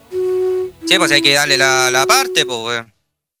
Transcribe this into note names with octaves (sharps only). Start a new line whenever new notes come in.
F#4
E4
F#4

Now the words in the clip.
Sí, pues hay que darle la, la parte, pues.